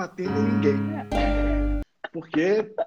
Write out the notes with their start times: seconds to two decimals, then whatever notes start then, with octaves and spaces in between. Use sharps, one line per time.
0.25 G#2 C#3
1.12 G1 D4 F5 G5